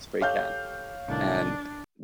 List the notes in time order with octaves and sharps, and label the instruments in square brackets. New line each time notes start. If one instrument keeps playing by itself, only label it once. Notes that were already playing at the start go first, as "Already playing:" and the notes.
[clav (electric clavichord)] G4 A4 [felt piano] C#5 F5 G6
[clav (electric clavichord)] C2 A2 D#3 [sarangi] D4